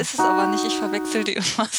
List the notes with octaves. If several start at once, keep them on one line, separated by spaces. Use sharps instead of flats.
D#4 F#4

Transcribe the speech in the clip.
ist es aber nicht. Ich verwechsel die immer.